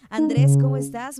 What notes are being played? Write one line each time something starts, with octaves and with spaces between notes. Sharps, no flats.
D#4
C#4
C#3